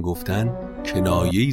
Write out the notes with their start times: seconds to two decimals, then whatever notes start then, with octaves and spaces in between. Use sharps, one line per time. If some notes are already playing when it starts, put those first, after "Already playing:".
0.15 B3
0.31 F#3
0.47 F#3
0.62 B3
0.78 D4
0.94 A#2
1.10 F#3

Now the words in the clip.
گفتن کنایه‌ای